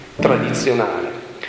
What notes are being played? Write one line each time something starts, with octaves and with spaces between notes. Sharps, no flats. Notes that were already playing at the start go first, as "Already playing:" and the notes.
E3 A3 D4